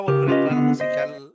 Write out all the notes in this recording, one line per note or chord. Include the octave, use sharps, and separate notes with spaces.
C#3 G4 A#4
C#4 F4 G4 B4 D#5
D3 B3
C5 D#5